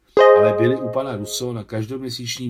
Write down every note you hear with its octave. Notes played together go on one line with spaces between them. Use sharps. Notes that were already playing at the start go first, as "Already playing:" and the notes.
G#4 C5 D#5